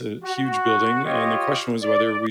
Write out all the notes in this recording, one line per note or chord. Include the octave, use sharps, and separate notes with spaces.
F#4
F4 G4 C#5 D#5
D5